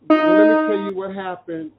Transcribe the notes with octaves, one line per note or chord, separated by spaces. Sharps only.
D#4